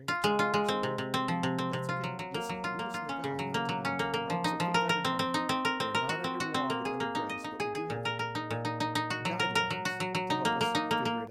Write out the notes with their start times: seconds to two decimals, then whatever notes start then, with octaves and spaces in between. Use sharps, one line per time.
0.08 F4
0.24 G#3
0.39 F4
0.54 G#3
0.68 C4
0.83 C3
0.98 C3
1.14 C4
1.28 F3
1.43 C3
1.58 C4
1.73 C3
1.89 F4
2.04 F#3
2.19 F#3
2.34 A#3
2.49 F#3
2.64 F4
2.79 A#3
2.94 F4
3.09 C#4
3.24 C#3
3.39 F#3
3.54 A#3
3.69 F#3
3.85 C#4
3.99 A#3
4.14 A#3
4.30 F3
4.44 D#4
4.60 F3
4.74 A#4
4.89 A#4
5.05 C4
5.19 C4
5.34 D#4
5.49 C4
5.65 A#4
5.80 C4
5.95 A#4
6.09 F#4
6.24 C4
6.40 F#4
6.54 C4
6.70 A#3
6.85 G#4
7.00 A#3
7.15 D#4
7.29 D#5
7.44 D#4
7.60 G#4
7.75 G#4
7.90 A#2
8.05 A#4
8.19 A#4
8.35 D#4
8.50 A#2
8.65 D#4
8.80 D#4
8.95 D#4
9.10 F#4
9.25 F#3
9.40 A#4
9.55 A#4
9.70 F#3
9.85 F#4
10.00 F#3
10.15 F#3
10.30 D#4
10.45 A#3
10.61 A#3
10.75 D#4
10.91 A#3
11.05 A#3